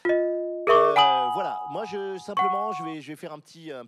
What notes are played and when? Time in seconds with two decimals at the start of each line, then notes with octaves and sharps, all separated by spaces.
0.05 F4 D#5
0.67 G#4 A#4 E5 C#6 D6
0.96 F#5 G#5 B5 D#6 F#7
2.37 F#5 C#6